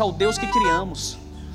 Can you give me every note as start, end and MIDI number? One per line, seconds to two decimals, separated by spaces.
0.22 0.31 77
0.37 0.50 67
0.52 0.63 83
0.63 0.76 71